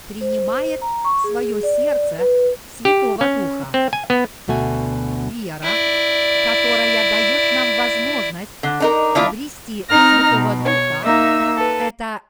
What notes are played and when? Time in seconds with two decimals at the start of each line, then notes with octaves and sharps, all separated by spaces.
0.21 C5
0.82 A#5
1.04 C#6
1.24 G#4
1.63 D5
2.19 B4
2.85 G4
3.21 C#4
3.74 C4
3.93 G#5
4.10 B3
4.48 D2 B2 A3 F#4 G#5
5.63 E4 D5
8.63 D3
8.80 D4 D#4 A#4
9.15 D#3 D4 E4 F4
9.89 C4 D#4 A#5 F6 A#6
10.33 B2
10.65 C#5
11.04 A#3 D#4 E5 E6
11.58 A4 B4